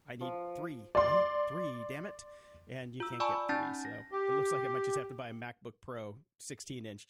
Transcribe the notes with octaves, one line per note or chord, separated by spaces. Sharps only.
F3
D5 C6
F4 E6
D5 G#5 A5 B5 C#6 E6
C#4 D#4 A5 G6 A6
A#6
G4